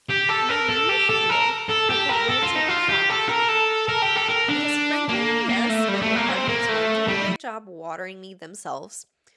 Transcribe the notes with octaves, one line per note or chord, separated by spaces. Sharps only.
G4
A4
A#4
A4
G4
A4
A#4
A4
G4
A#4
A4
F4
D#4
F4
G4
A4
A#4
A4
A#4
G4
A4
A#4
D4
A#3
A#3
A3
G3
A3
A#3
C4
A#3
A3
G3